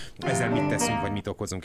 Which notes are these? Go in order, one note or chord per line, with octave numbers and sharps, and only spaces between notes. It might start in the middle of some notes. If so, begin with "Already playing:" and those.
F2 C3 D#3 F4
G2 D3 D4
D#2 D#3 A#3